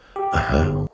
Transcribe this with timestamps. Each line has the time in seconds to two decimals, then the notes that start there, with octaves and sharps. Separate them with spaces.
0.16 G4
0.59 G1